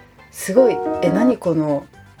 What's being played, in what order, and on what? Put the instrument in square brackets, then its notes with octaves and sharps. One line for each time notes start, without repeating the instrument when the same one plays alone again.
[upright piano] F#4 A#4
D#4
C#4
D#4